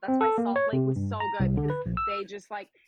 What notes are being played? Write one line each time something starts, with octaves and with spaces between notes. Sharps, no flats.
C4
A4
A#3
C#5
C3
G2
A#5
C2
D3
B4
A#1
E6